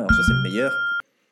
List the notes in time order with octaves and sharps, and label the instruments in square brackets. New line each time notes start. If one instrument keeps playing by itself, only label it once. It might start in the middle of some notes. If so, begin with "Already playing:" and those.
[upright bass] F3 [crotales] F6
[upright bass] C3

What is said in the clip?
et en soi, c'est le meilleur.